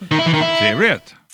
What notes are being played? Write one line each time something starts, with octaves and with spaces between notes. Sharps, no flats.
D#3
E4
E3
D#3
E4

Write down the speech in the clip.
Trevligt.